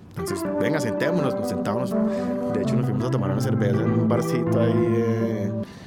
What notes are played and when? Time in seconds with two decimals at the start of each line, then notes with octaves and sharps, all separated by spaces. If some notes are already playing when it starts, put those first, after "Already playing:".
0.19 G4
0.28 F4
0.37 E4
0.45 G3 D4
0.82 G3
0.97 E4
1.07 D4
1.18 G3 C4
1.43 B3
1.55 G3
1.66 G3
1.91 G3 A3
2.16 B3
2.28 G3
2.41 B3
2.58 G3
2.65 C3 A3
2.83 B3
3.00 C3 E4
3.19 D4
3.37 A2 C4
3.74 E3 G4
4.10 E3 G4
4.47 A2 F4
4.84 A2
5.20 G3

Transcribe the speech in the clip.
Entonces, venga, sentémonos, nos sentamos. De hecho, nos fuimos a tomar una cerveza en un barcito ahí